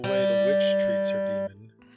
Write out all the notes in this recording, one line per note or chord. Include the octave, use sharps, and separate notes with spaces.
G3